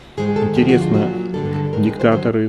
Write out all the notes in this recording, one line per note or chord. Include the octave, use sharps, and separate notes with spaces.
G#2 D#3 G#3 G#4
A4
D2 D3 F3 G#3 G4
F#4
F4
A#2 F#3 F#4
G2 D3 G3 A4
A4
G2 D#3 G#3 A#4
B4
C5
D3 F#3 C5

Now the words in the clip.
Интересно, диктаторы